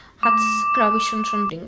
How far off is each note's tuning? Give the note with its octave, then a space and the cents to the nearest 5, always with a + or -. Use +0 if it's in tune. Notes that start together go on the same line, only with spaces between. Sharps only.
D6 +0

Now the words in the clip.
hat es, glaube ich, schon schon ein Ding.